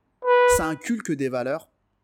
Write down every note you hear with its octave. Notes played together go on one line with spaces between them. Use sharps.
B4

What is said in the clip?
ça inculque des valeurs